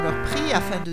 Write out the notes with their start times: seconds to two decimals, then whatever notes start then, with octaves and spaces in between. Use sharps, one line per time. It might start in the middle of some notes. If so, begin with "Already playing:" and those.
Already playing: C2 G4
0.08 A#2
0.31 C2
0.54 G3